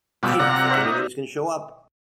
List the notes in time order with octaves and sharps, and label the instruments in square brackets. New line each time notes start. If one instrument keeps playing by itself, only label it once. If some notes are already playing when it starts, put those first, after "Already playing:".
[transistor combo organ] B2 G3 [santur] F4 D6 E6
[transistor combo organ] C3 F#5 A#5 [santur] D5
[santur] C5 E5
[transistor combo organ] D#4